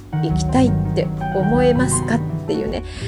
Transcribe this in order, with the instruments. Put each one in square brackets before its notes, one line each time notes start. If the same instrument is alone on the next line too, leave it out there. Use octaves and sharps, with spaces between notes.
[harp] D#3 F#5
F#3
C4
D#3
D#3
F#3
B3 G5
F#5
D#3 G5
G3
C3 B5
B3 C6
B5
D#3
E3
A3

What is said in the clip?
いきたいって思えますかっていうね。